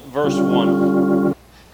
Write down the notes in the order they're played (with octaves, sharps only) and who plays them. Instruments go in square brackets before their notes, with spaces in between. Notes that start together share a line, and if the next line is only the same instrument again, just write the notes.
[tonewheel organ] D3 G3 C#4 F4